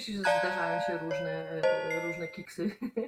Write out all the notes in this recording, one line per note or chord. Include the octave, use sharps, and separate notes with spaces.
D5 F5 A5 A#5 F#6 G#6
C#5
C5 D#5 A5
C7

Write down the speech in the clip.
się zdarzają się różne, różne kiksy,